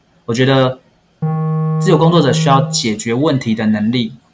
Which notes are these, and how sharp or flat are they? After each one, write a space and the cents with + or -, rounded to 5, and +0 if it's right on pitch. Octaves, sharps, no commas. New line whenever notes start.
D#3 +20
D#3 +45